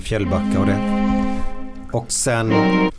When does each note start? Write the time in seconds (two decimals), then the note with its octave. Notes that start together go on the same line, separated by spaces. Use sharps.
0.23 G#3 C4
2.48 F#3 G3 C4 D#4 A#4